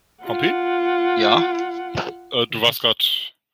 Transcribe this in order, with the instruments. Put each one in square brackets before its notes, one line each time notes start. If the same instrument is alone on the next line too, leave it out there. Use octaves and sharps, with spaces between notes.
[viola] F4 F#5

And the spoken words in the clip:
Hompi, Ja. äh, du warst gerade.